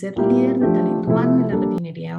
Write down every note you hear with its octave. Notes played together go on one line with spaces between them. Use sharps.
A#2 G3 A#3 E4 G4
F3 A3 D4 G4
C3 F3 A3 E4 A4
G3 A#3 D4 A4